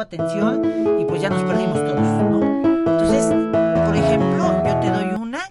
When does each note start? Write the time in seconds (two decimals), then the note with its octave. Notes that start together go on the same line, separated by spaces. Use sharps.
0.19 E3
0.41 A3
0.63 E4
0.85 G#4
1.08 D3
1.31 F#3
1.52 A3
1.75 D3
1.97 A2
2.19 G#3
2.41 C#4
2.64 E4
2.86 E3
3.09 A3
3.31 E4
3.53 E3
3.75 E2
3.97 C#3
4.20 F#3
4.42 E2
4.65 B2
4.87 F#3